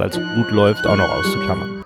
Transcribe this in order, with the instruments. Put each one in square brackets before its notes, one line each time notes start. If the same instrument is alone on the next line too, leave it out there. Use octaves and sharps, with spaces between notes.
[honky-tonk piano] F3 D#4 [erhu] F#6
[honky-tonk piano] G#2 F3 A#3 [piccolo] C#6
[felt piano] G3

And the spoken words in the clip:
als Root läuft, auch noch auszuklammern.